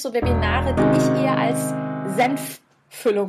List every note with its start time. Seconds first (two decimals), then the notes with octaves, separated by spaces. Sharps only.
0.22 E1
0.77 C3 D#3 G#3 C#4 D#4 F#4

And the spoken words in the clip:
so Webinare, die ich eher als Senffüllung